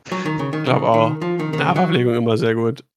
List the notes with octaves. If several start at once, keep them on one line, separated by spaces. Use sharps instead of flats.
F#3
D#3
C#3
D#3
C#3
D#3
F3
D#3
D#3
C#3
F#3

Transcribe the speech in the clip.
glaube auch. Ja, Verpflegung immer sehr gut.